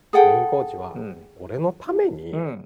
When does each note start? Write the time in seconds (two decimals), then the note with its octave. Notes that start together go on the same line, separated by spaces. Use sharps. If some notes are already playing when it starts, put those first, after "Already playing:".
0.13 G#4 A4 F#5 G5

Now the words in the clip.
メインコーチは、俺のために